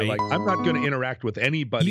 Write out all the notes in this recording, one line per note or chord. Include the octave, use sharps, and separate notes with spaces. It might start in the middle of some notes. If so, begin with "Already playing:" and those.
G#2 B5
G#2
C#6
B3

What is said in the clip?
you're like, I'm not going to interact with anybody.